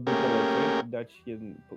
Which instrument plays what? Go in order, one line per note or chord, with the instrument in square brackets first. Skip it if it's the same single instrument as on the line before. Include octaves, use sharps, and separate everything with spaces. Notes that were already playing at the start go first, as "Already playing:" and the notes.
[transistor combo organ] A3 A#3 C#4 G4 G#4 A#4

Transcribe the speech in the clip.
buteleczek i dać jeden